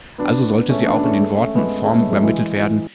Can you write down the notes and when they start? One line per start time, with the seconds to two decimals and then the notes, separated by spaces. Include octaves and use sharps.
0.18 B3 D4
0.59 B3
0.69 A3 C#4
0.87 B3 D4
0.97 D4
1.04 A3 C#4
1.21 A3 C#4
1.38 A3 C#4
1.55 G#3 B3
1.85 A3 C#4
1.98 G#3 B3
2.10 F#3 A3
2.23 E3 G#3
2.57 E3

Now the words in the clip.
Also sollte sie auch in den Worten und Formen übermittelt werden,